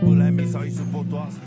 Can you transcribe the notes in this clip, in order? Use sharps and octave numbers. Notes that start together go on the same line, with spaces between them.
A#2 F3